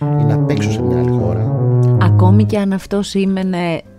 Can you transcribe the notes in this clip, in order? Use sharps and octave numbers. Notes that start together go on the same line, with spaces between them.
D3
C#3
G#2
A2
B2
A2
C#3
B2
G#2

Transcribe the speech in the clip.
ή να παίξω σε μια άλλη χώρα. Ακόμη και αν αυτό σήμαινε